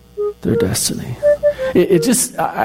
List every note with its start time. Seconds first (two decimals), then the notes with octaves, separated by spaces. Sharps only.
0.17 G#4
0.52 A#4
1.22 D5
1.42 D5
1.58 C5
1.94 A#4